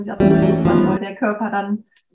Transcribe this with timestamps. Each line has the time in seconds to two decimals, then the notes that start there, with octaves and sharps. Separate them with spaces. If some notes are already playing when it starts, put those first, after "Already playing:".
0.20 E3 G3 A3 C#4
0.34 G3
0.42 F#3
0.65 D#3 F3 G3 B3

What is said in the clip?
Ich dachte, wann soll der Körper dann